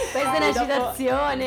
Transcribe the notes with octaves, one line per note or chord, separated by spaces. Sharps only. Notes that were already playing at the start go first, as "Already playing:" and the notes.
G5 C6 E6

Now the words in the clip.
Questa è una dopo- citazione.